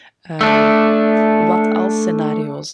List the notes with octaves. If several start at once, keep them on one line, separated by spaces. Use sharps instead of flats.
A3 D4